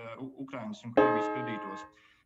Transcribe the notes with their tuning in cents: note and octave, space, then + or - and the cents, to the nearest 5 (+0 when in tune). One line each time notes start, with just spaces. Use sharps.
D#4 +0 G#4 +40 C5 +30